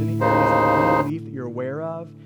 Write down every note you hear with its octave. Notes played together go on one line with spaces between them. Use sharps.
D#2 C#3 D#4 C5